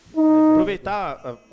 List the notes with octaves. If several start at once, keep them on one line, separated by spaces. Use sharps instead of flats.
D#4